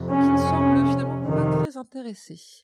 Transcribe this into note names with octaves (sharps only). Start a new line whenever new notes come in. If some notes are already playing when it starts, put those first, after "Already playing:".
Already playing: F2 C3
C#4
F2 C3 D#3